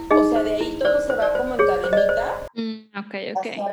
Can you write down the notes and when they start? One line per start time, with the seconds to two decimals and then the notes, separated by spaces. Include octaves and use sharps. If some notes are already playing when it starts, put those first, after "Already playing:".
Already playing: E4
0.11 D#4 G#4 D#5
0.36 C5
0.61 E4
0.85 C5 D5
1.10 C5
1.22 D5
1.35 C5
1.59 G#4 C#5
1.84 C5
1.93 D#5
1.97 D5
2.09 C5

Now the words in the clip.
O sea, de ahí todo se va como en cadenita. Mm, ok, ok.